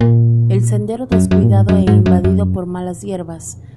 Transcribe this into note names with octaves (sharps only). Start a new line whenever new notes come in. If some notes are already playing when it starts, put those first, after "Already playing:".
A#2
F#2
F#2
A#2
G#2
F#2
G#2
F#2
F#2